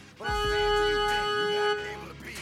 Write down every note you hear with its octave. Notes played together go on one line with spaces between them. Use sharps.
G#4 F#6